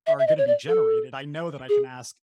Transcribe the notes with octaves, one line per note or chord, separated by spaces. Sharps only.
E5
E5
D#5
C#5
D5
A4
G#4